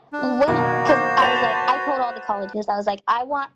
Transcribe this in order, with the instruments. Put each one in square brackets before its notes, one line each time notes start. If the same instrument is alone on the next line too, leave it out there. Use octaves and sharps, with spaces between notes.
[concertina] D4
[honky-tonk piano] B2 D#3 F#3 [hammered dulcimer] A#3 [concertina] F#4
[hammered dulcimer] C5
[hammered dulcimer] B4 A5 [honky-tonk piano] C5 A6 F7